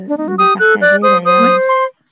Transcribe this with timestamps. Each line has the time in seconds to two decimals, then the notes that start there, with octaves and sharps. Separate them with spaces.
0.08 D4
0.18 D#4
0.28 F#4
0.38 G4 D#6
0.59 A4 F#6
0.81 D5 F#6
1.02 C5 D#6
1.24 C5 D#6
1.69 C6